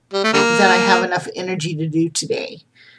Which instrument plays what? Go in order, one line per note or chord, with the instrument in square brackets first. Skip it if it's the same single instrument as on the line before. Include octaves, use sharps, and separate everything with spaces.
[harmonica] G3
A3
D3 G3 A#3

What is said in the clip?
that I have enough energy to do today,